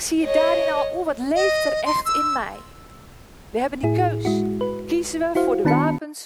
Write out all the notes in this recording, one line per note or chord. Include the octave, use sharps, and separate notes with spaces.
C#5 D#5
D#5
C6
E6
A2 E4 G#4
G#3 E4 F#4
B4
E4 F#4 C5 F5
D#3 B3 D4 A5 B5 C#7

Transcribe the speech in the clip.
zie je daarin al, oeh, wat leeft er echt in mij? We hebben die keus. Kiezen we voor de wapens